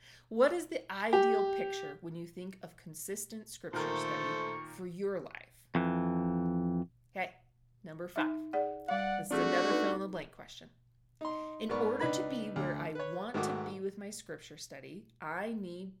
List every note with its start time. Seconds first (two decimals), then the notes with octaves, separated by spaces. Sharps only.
1.13 G4
3.73 A#2 D#3 A3 A4 A#4 C5 C#6
5.75 F2 E3
8.16 D#4 E5
8.53 G#4 D5 F#5
8.89 G3 D5 F5 F#5
9.31 A3 C4 D4 F#4 G#4
9.70 D#4 B4
11.21 D#4 C6
11.69 G#2 B3 A#4 D5 C#6
12.00 C#2 D4 D#4 B4 B5
12.56 D2 D3
12.95 B4 C#5
13.34 G#2 D#3 A3 F#4 D6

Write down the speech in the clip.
What is the ideal picture when you think of consistent scripture study for your life? Okay, number five. This is another fill in the blank question. In order to be where I want to be with my scripture study, I need